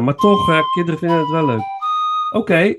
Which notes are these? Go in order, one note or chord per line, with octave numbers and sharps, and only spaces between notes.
C6
B5
G5
D#6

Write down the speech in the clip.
maar toch, eh, kinderen vinden het wel leuk. Oké,